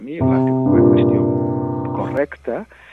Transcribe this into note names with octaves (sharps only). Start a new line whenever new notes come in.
C3
G2
A#2
G2